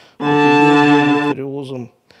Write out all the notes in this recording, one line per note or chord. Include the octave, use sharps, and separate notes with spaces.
D3 A5